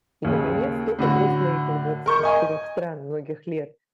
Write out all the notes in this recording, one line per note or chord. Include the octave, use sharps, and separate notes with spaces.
D#2 C#3
A2 D3 F#4
A#4 C#6 G6
D#5 G#5